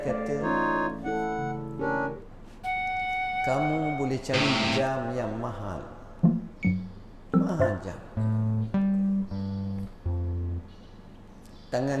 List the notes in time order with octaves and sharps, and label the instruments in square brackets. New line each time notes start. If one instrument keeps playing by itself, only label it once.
[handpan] A3 D5 F5
[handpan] E3 C#4 [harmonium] D#4 F4 C#5
[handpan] A3 E4 A4 [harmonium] F#5
[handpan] C#3
[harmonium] C#4 D4 [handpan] G4 A#4
[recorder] F#5
[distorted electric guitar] A2 C3
[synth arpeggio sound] E3 F3 A3 A#3 F4
G2 F#3 C#7
F3 G3 C4 A#4 E6
G2 F4 C5 E5 C6 A6
[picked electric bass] A2
G3
G2
F2